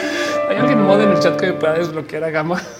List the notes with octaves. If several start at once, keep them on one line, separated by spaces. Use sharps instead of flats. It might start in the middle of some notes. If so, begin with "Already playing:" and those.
Already playing: D4 E5
D5
D5
E5
D3 A3 D5
A4
C5
D5